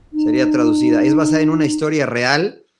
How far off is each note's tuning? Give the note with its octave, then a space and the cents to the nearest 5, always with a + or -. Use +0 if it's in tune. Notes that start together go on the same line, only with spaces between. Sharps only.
D#4 -30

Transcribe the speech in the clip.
sería traducida. Es basada en una historia real,